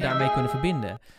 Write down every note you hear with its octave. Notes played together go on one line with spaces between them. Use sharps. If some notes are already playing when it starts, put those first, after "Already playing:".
D#4
E5
G#4